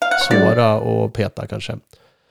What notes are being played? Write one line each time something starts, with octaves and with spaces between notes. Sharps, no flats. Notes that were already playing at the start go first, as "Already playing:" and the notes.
F5
F#5
C#5
D5